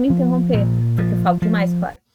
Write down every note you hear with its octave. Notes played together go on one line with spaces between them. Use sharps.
F3
A#2
F3
F3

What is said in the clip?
me interromper porque eu falo demais, claro.